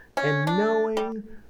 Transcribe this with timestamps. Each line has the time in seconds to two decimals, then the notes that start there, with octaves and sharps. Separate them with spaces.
0.17 C#4
0.47 D4
0.97 G3